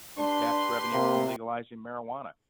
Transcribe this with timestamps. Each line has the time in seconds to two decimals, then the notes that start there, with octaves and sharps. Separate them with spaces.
0.18 D4 G4 B4 C6
0.93 C3 A#3